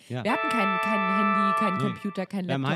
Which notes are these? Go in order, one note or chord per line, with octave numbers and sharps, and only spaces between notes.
A4 E5 A5 D6